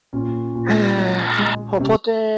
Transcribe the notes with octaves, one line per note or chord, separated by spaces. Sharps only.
A#2 C#4
A#2
G#3
G#3
C3 C#4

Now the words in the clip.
Ε, οπότε,